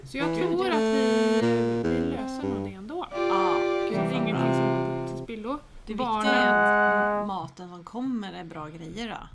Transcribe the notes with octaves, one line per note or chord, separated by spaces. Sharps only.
E3
B3
A3
A#2
E2
C4
G2
F4 G4 D5
C3 E3 G3
C3 F4
G#3 F#5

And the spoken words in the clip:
Så jag Gud, tror ja. att vi, vi löser nog det ändå. Ja, gud så det är ingenting bra. som går på, till spillo. Det viktiga är att maten som kommer är bra grejer då.